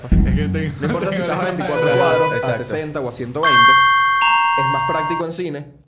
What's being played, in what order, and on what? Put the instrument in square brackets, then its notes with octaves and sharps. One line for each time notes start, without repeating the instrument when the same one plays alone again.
[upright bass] F#2
[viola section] B4
[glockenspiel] C#6 G6 C7 G7
A#5 F7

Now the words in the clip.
pa. Es que tengo... No importa si estás a 24 Ajá, cuadros, a exacto. 60 o a 120. Es más práctico en cine.